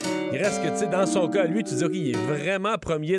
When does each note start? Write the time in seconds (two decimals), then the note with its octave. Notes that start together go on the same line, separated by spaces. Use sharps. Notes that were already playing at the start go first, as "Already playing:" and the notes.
0.01 D3 F#3 D#4 E4
0.28 C#5 D5
0.44 G3 C4 A4 F5
0.99 A#3 D#4 E4
1.65 D#4 F#4 G4
2.14 F#3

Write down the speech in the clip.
Il reste que, tu sais, dans son cas, lui, tu dis, qu'il est vraiment premier